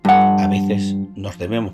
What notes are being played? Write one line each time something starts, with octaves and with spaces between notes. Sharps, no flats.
G2 F#5